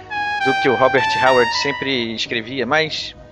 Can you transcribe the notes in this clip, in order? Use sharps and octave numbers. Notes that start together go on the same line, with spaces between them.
G#5
G5
G5
A5
A#5
B5